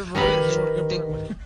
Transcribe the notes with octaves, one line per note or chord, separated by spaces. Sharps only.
D#3 G4 A#4 B4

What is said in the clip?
A ver, te-